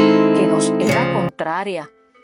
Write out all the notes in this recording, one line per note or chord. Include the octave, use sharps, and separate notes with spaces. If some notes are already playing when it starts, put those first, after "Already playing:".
Already playing: D#3 G#3 C4 E4 A4
D2 C#3 F3